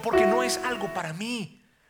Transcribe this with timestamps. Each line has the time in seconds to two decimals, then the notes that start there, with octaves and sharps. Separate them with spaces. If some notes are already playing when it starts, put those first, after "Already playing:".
0.13 E4 F#4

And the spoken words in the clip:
Porque no es algo para mí.